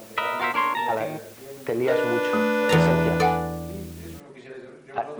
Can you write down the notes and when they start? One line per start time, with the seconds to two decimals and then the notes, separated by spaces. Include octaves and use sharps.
0.18 A#4 B4 D#5 E5
0.40 F4 F#4 A#4 C5 E5
0.54 D4 A#4 C#5 C6
0.75 A#4 A5 A#5
1.00 D#3
1.87 D4 A#4 B4 D#5
2.33 A3
2.69 E2 A4 A#5
3.20 A4 D5 F#5 G#5